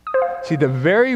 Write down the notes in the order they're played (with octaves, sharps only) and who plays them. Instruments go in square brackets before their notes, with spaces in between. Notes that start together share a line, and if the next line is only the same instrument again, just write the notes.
[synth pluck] D#6
C5
F5